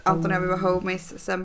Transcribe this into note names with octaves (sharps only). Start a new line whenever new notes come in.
E3